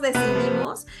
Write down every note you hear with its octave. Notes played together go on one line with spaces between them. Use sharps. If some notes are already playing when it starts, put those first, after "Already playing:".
C3 B3 B4
F3